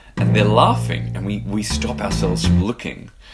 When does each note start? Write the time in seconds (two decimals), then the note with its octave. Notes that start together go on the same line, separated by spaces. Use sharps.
0.17 A#1
1.70 D2
2.11 A1
2.44 F2 D3